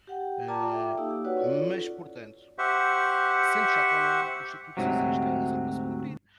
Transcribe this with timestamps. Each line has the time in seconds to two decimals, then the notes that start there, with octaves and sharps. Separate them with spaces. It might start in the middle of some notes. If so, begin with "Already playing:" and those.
0.07 G4 F#5 G5
0.48 F4 D5 G5 A5 A#5 D6
0.71 A4 E5 G5 D6
0.97 A#3 D#4 G4 F5 E6
1.25 F#4 B4 C#5 D5 F#5
1.37 C#4 E4 F4 A4 C#5 D5
2.58 G4 C5 E5 F#5 C#6
4.77 D2 G#2 C3 F#3